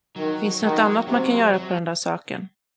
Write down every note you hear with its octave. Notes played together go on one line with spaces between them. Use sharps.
D#3 F#3
D#3 F#3
C3 F#3
F#3